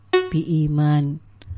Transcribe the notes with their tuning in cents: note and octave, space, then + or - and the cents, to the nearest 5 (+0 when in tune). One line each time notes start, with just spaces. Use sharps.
F#4 -5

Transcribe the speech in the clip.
biiman